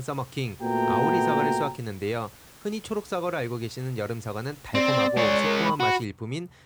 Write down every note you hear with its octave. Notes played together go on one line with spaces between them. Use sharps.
A#2 A3 B3 F#4 G5 A#5
C4 D5
G#3 C#5
A#4
B5
F#4 B5